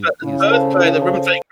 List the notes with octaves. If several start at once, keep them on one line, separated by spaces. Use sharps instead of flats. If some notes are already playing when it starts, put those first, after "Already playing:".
C#3 E4
A4 C5 F5 A5
E4
A4 C5 F5 A5